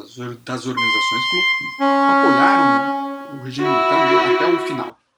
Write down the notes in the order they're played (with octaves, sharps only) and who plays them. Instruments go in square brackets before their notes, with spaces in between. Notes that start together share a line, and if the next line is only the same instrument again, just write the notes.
[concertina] C6
C#4
[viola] E4 F#4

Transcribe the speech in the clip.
das organizações apoiaram o regime militar até o final.